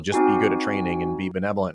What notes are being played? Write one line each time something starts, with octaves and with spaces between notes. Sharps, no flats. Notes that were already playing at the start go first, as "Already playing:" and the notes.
C4 D#4 F#4 G#5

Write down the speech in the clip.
Just be good at training and be benevolent.